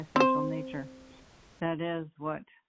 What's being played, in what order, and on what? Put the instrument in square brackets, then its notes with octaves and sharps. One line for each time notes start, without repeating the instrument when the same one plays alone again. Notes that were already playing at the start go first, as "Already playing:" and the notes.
[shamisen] C4 C5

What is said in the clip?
essential nature. That is what